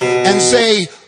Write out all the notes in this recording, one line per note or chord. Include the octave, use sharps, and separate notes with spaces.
B2